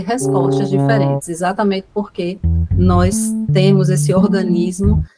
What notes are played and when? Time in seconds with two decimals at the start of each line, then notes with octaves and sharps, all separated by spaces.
0.20 C#3 G4
0.71 C#3
2.44 E2
2.71 G#1 F#2
3.12 A3
3.48 D3
4.17 F#3 A3
4.83 G1 D#2 D#3